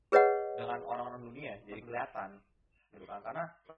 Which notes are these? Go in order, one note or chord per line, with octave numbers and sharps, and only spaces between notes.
G#4 B4 C#5 D#5 F#5